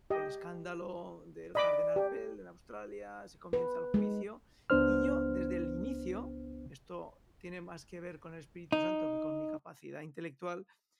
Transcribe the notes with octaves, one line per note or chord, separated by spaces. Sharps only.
G4 D#5
D5 D#5 B5 D6
G4
B4
G#3
C#2 B3 D4 C5 F6
D#4